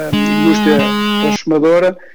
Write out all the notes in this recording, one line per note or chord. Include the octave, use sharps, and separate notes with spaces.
G#3
G#3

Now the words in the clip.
indústria transformadora,